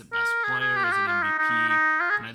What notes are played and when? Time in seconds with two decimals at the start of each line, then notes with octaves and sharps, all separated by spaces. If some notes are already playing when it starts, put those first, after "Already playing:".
0.13 A#4
0.44 G#4
0.60 G#4
0.76 G4
0.84 F4
0.92 G4
1.07 F4
1.23 D#4
1.38 D#4
1.69 D#4
2.00 F4
2.10 G#4